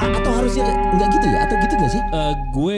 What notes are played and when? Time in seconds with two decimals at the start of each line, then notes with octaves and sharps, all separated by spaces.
0.02 D1 G3 B3
0.58 G#5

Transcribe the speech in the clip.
A- atau harusnya nggak gitu ya? Atau gitu gak sih? Eh, gue